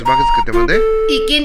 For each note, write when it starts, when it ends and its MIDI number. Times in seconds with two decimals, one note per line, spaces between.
0.06 0.41 82
0.53 0.64 65
0.72 1.28 69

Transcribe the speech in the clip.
imágenes que te mandé? ¿Y quién,